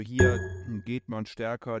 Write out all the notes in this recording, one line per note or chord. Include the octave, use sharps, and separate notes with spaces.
F#2 G#6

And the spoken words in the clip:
hier geht man stärker